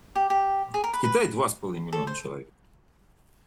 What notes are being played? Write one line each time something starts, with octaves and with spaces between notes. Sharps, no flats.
G4
G4
G#4
A#4
B4
B4
A4
C5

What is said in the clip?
Китай 2,5 миллиона человек.